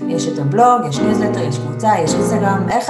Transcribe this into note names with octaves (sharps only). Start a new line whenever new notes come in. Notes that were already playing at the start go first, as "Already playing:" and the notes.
Already playing: G3 B3 D4
A#2 G3 B3 D#4 F#4
A#2 F3 G#3 C4 E4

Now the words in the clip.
יש את הבלוג, יש ניוזלטר, יש קבוצה, יש אינסטגרם, איך